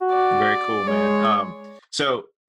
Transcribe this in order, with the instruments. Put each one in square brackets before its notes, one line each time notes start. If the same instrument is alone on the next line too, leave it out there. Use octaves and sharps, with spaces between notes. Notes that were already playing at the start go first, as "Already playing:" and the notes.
Already playing: [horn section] F#4
[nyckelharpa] D5
[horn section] G#3 [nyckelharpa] C#5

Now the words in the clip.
Very cool, man. Um, so,